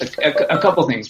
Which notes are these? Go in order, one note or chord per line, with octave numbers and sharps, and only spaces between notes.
C#5
D5
E6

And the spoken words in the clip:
A, a, a, couple things.